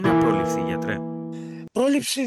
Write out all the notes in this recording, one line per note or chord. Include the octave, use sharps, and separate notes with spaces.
E3 A#3 E4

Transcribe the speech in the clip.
να προληφθεί γιατρέ; Πρόληψη